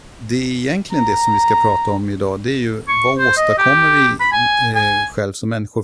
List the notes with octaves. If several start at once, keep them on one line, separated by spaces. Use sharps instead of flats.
A#5
C#6
C5
D#5
G4
B5
G#5
G#5